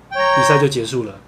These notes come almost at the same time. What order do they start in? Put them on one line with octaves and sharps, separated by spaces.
G5 C#5 A#5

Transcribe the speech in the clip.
比赛就结束了。